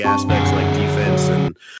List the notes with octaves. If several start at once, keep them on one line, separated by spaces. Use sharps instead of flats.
G2 C4 G4 A5 C#6
F#2 D3 G#4 F#5
F#3